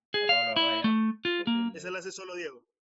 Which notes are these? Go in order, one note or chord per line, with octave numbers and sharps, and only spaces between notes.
G#4
F5
E4
A3
F4
A#3